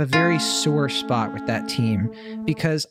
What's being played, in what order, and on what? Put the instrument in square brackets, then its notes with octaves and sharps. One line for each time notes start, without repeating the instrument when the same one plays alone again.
[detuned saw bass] A3 [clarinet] C#4 [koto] F4